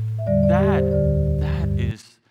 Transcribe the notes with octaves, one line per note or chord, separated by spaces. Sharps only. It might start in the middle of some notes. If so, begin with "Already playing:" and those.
Already playing: A2
E5
E2 D3 G3 D5
D5
G4
C5
D2 D3 G3 D5
G2 G3